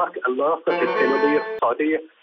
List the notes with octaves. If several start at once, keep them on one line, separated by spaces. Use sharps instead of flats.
F3
E3
F#3
A3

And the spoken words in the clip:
المناطق الجنوبية في السعودية.